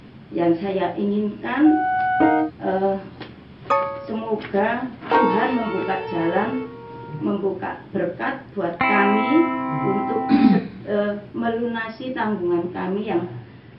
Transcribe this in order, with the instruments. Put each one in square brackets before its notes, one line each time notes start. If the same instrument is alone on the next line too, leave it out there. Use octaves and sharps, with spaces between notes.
[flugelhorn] F#5
[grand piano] D#4 A#4 F5
[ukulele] C#5 [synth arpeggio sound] A5 C#6 D#6
[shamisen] D#4 F4 G5 [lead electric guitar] A4 [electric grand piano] A#4 A#5 C#6
[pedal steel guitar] C4 E4